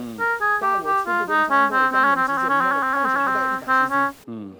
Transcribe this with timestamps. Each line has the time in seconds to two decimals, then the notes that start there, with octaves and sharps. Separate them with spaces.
0.19 A#4
0.41 G#4
0.62 G4
0.85 G4
1.07 F4
1.29 D#4
1.50 C#4
1.71 C4
1.93 C4
2.04 C#4
2.16 C4
2.28 C#4
2.38 C4
2.49 C#4
2.61 C4
2.72 C#4
2.83 C4
2.94 C#4
3.05 C4
3.16 C#4
3.27 C4
3.68 C4
3.91 C#4